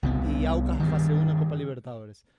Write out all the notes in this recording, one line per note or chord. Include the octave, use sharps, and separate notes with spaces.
C2 C3 B3
G2 D#3